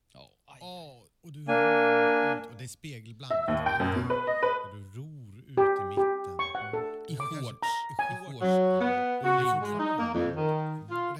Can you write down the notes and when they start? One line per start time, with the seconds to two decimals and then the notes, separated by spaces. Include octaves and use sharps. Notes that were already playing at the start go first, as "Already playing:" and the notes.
1.48 A#3 D4 G#5
3.30 E5
3.48 D#2
3.66 G5
3.80 F#2
3.96 B2
4.10 B4
4.27 D#5
4.43 B4
5.57 G4
5.97 G4
6.39 C#6
6.55 F#5
6.73 A4
7.20 D6
7.63 A#5
7.99 G#5
8.42 F#3
8.80 B3
9.24 F#4
9.62 G#3
9.79 D#4
9.99 A#3
10.15 F2
10.37 D#3
10.91 F4